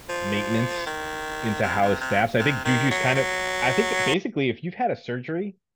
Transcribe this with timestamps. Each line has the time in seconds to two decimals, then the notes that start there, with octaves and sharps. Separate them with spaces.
0.09 F3
0.86 D#3
1.63 C3
1.82 C3
2.01 C3
2.38 C3
2.65 D#3
2.91 F#3
3.15 F#3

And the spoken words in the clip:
maintenance into how his staffs. I think Juju's kind of I think basically if you've had a surgery